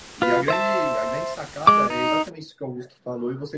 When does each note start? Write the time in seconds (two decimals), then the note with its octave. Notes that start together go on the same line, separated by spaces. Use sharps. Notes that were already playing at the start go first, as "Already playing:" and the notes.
0.22 F4 B4
0.48 C5 E5 A5
1.67 G#3 D6
1.90 D#4